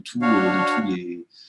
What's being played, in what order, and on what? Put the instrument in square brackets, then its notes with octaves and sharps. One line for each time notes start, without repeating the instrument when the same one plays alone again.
[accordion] D4 [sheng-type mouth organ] F#4 C#5 F5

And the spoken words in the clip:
tout, de tous les